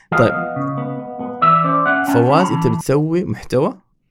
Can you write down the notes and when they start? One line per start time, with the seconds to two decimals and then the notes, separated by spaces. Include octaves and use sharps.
0.12 F3 D#5 F5
0.33 B3
0.56 C#3
0.78 B3
0.99 B3
1.20 B3
1.42 E3 D5 E5
1.64 C#4 C5 D5
1.86 C#4 E5 F#5
2.07 C#4 G5 A5
2.29 C#4
2.40 A5 B5
2.51 E3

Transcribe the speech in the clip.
طيب. فواز أنت بتسوي محتوى